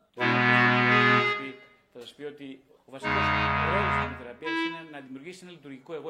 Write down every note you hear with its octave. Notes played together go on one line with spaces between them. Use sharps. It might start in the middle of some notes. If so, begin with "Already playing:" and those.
B2 G#3 B3 E4
F#4
G#4
E2 C#3 G#3 D#4
E4